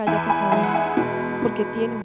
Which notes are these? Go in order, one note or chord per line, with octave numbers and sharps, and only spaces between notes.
E2 E5 G#5
G#5 B5
G#3 E5 G#5
F#5
E5 G#5
B2
B2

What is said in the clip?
haya pasado es porque tiene un